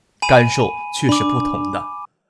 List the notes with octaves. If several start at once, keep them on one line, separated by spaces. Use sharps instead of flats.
G#5 B5 D#7
D4 B5 D6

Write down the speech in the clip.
感受却是不同的。